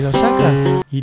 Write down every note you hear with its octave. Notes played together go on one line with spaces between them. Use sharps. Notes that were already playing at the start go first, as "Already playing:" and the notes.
G3 C4
C#3
F#3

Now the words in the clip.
lo saca y